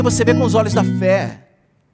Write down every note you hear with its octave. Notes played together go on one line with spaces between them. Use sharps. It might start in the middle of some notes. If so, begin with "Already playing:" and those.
Already playing: G#2 E3 B3 D#4
G#2 E3 B3 D#4
A#2 F#3 B3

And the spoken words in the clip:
você vê com os olhos da fé.